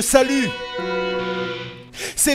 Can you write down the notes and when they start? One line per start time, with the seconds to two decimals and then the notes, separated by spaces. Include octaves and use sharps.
0.22 F#4 B4
0.78 F#3 F4
1.19 B1 B2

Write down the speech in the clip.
salut. C'est